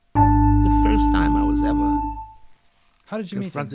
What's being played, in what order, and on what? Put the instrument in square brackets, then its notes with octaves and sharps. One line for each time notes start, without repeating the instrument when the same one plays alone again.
[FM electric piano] G#1 A5 [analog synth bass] D4